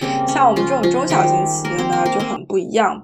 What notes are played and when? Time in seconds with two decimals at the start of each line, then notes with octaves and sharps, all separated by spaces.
0.01 C#3 G3 A#3 C4
0.28 C#4
0.56 F3 F4
0.83 F3 F4
1.10 D#3 G3 G#3 G4
1.65 A#3 A#4
1.78 C4 C5
1.92 A#3 A#4
2.06 A#3 A#4
2.19 A#3 C4 C5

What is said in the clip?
像我们这种中小型企业呢，就很不一样。